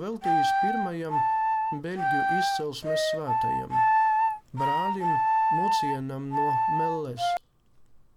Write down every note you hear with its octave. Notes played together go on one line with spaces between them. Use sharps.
G5
A5
G5
D#5
A5
A5
A#5
A5
A5
F5